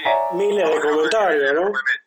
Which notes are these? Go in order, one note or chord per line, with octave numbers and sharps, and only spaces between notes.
C#5 D5 E5 F#5 G#5 A#5